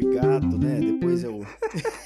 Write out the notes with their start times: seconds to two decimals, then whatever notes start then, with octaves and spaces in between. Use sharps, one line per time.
0.02 C4 G4
0.22 D3 G4
0.41 F2 C4
0.55 C4
0.61 D3 D4
0.78 D4
0.81 C4 E4
1.01 F3 F4